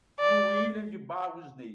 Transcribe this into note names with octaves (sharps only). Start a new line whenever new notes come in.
D5